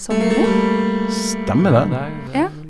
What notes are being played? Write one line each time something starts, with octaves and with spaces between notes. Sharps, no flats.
A3
A#3
A3
G3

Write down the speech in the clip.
sommer? Stemmer det? Det det Ja.